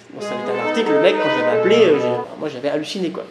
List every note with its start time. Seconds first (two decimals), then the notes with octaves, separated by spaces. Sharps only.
0.19 G#3 G#4
0.41 B3
0.52 A4
0.62 D#4
0.84 D#4 A4
1.07 D#4
1.17 B4
1.29 G#3
1.51 B2 A4
1.73 B3
1.95 B2